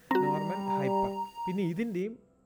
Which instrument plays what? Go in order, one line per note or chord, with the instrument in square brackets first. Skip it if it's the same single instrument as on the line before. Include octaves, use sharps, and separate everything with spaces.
[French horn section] G3 [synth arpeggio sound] C4 F#4 [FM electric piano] A#5